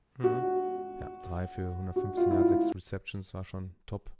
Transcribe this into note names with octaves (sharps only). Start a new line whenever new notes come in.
F#4
F#4
F4
E4
F4